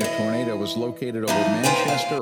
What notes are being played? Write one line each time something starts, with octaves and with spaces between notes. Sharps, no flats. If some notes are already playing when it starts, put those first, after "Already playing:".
E3 D#5
E3 F3 D#4
F4 B4 C5 G5 G#5
F5